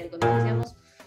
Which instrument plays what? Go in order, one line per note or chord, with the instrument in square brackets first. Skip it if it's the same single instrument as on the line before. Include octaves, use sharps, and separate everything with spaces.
[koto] A#2